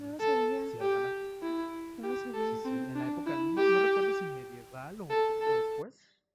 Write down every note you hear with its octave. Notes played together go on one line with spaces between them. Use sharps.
A4
G4
E4
G4
A4
C4
D4
E4
G4
A4
A4